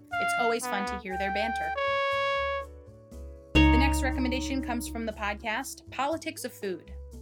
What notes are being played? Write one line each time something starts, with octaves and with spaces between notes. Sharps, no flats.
F5
B3
G5
C#5
C#2 D#4 C#5 C#6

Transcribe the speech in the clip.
It's always fun to hear their banter. The next recommendation comes from the podcast Politics of Food.